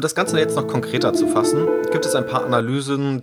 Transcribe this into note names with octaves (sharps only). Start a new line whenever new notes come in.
B4
A2 E3 A4
F4
E4
F4
A4
B4
B4
C5
B4
C5